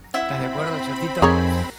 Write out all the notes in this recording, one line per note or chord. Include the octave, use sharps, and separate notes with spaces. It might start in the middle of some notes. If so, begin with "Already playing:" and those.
C4 E4 E5 F#5 B5
F2 D#4 G#4 A#4 C#5 G#5